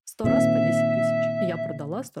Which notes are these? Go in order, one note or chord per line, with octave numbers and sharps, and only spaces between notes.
A#2 D#3 C4 E5